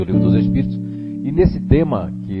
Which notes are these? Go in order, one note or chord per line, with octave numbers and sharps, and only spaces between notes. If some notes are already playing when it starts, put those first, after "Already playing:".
A#2 F#3 A3 D4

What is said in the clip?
O Livro dos Espíritos. E nesse tema, que